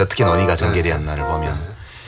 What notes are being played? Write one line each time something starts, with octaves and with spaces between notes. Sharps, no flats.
D4 F4 A4 D5
C4 F4 A#4 F5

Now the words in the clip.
어떻게 논의가 전개되었나를 보면